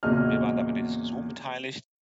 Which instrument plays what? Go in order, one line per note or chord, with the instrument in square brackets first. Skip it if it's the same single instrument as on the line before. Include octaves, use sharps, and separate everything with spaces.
[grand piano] E2 A#2 C#3 F#4 D#5 F6